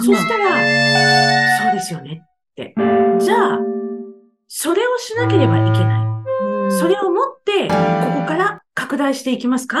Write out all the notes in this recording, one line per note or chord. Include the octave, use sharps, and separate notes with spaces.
A3 E5 C7
C#3 A#3 D5 A5 E7
F#5
A#6
A3 A#3 G4 D5 F5
A2
C5
E3 F3 G3 A3 D4 D5 F5 G#5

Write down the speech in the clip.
そしたら、そうですよねって。じゃあ、それをしなければいけない。うんそれをもって、ここから拡大していきますか？